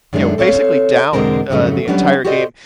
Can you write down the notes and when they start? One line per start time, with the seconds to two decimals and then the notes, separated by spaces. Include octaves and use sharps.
0.13 F#2 D#3 G#3 A3 D4
0.38 C4 A4 C#5 E5 F5
1.13 E2 B2 D3 G#3 C4 A#4
1.50 F2 G#2 C#3 F#3 A3
1.88 F#3 G3 B3 C#4 D4
2.25 F#4 G4 A4 C5 D5 D#5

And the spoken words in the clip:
you know basically down uh, the entire game.